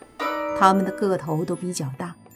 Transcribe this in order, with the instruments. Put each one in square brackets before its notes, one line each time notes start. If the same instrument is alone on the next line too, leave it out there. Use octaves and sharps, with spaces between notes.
[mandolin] D#4 B4 D5 E6